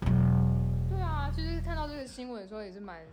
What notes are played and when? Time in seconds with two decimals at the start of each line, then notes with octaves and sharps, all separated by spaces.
0.02 E1 F#3